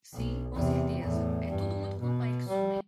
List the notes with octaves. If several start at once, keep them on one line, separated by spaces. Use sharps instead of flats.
B1
E2 C3
E2 A2
G2
B2
G3